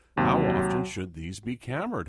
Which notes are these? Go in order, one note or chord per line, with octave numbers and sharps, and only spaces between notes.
D#2 C3 F#3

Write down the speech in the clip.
how often should these be cambered?